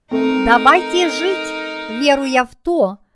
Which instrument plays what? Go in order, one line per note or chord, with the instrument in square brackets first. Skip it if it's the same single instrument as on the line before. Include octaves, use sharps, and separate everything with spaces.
[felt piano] A3 C4 [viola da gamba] D#4 A#4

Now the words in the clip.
Давайте жить, веруя в то,